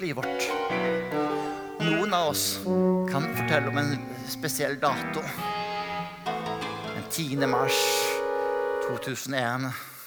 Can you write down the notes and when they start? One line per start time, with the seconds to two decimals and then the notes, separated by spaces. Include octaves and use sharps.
0.23 C#4 F#4 B4 F5 F#5
0.47 D4 A#4 F#5 G5 C6
0.69 B1 F#3 E4 B4 B6 D7
0.85 B4 A#6
1.11 D3
1.30 G4
1.80 G#3
2.28 G2
2.65 F#3
3.20 A#3 F#4
3.33 A#2 F#4 G#5
3.93 C4
4.87 E3 G3 A#3 B3
5.38 F3 G#4 D#5
6.26 E3 A3 B3 F#4 C5
6.46 A2 E4 A#5
6.61 G#4 B4 C5 D5 G#5
6.84 A3 F5
7.37 C#4 G#4 A#4 B4 D5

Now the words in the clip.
livet vårt? Noen av oss kan fortelle om en spesiell dato. En 10. mars 2001